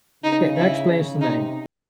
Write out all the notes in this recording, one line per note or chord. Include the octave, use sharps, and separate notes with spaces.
C#3 D#4
E4
C#3
C3 D#4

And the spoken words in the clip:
okay, that explains the name.